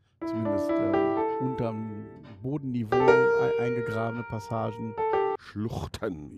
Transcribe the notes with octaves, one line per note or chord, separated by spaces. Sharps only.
E4
D4
E4
G4
A4
G4
A4
A#4
A4
G4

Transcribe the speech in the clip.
zumindest ähm, unterm Bodenniveau ei- eingegrabene Passagen. Schluchten.